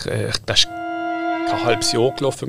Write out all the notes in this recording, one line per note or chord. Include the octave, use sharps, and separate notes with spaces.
E4 F5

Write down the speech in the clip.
äh, das ist kein halbes Jahr gelaufen